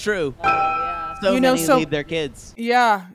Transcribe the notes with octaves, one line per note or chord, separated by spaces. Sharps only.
G5 E6 D#7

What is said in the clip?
true. Oh yeah. So You know, many so- leave their kids. Yeah.